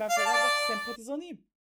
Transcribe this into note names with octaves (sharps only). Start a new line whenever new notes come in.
F5
D5
A5
D5